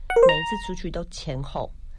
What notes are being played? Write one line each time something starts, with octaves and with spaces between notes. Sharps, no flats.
F#5
A#4
C5
A#5